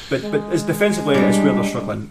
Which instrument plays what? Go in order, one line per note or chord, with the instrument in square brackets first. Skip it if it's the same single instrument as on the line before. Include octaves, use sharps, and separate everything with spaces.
[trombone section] G#3
[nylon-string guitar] G3 D4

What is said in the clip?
But but it's defensively, it's where they're struggling.